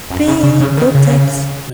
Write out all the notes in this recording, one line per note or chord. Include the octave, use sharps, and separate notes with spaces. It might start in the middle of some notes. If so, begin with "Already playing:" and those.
F#2
C#3
C#3
C#3
D#3
C#3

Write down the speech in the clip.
Pecotex. Ja,